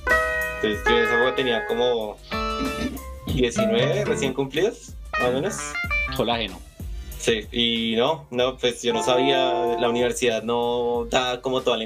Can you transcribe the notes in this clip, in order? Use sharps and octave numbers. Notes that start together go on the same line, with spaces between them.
B4 D#5
G#4
A3 D5 E6
G#3 E5
C#3 D5
F2 A3
D#5
F2
C#2
D3
F5
D5
C3
F4 A4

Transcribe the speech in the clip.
Entonces yo en esa época tenía como 19 recién cumplidos, más o menos. Colágeno. Sí, y no, no, pues yo no sabía, la universidad no da como toda la